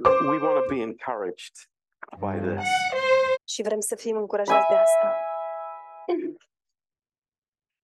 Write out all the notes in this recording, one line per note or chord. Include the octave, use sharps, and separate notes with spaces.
C5 D6
G2
F#5
C5
E5 G#5 B5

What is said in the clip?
we want to be encouraged by this. și vrem să fim încurajați de asta.